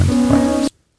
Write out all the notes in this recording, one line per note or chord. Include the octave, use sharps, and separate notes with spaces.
B3 C#4
C#4 D#4